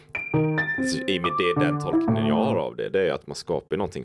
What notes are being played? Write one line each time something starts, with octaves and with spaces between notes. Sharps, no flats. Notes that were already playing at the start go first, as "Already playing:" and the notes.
D7
D#3
A6
C4
D6
D3
E4
A2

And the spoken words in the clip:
I med det, den tolkningen jag har av det, det är att man skapar någonting